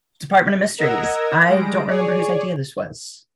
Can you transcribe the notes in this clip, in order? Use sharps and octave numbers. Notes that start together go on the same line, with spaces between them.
A#4 D#5 F#5 E6 G#6 A#6
G3 G#3 A#6 D7
G#4 C#5 D5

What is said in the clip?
Department of Mysteries. I don't remember whose idea this was.